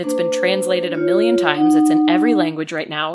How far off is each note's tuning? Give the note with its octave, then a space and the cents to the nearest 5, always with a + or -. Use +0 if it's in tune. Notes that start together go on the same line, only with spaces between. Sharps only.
A#3 -45 D4 +0 C5 -35
F4 +0 C#5 +0
D#4 -25 F#5 +0